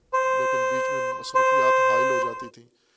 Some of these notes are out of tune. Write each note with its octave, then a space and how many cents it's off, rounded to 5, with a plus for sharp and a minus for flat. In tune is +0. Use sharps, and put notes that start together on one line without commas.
C5 -5
C5 -5